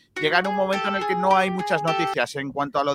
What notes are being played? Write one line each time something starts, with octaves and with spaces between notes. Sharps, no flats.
F#4
G#4
G4 A4
G#4
G4
G#4
G4 A4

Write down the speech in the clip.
llega en un momento en el que no hay muchas noticias en cuanto a lo